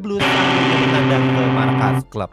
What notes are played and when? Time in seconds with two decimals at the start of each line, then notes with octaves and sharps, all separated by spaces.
0.21 C3 C#4 D4 F#4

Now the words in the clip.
Blues seandainya bertandang ke markas klub